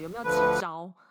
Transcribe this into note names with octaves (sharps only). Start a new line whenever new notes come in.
D2 D3 F3 B4